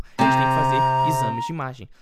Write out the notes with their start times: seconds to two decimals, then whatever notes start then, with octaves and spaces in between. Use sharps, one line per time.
0.19 C3 C4 A#5